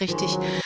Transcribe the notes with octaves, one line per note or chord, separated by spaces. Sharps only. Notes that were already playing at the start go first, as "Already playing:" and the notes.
D#3 F3 G#3 C#4
F#3
F#3
E3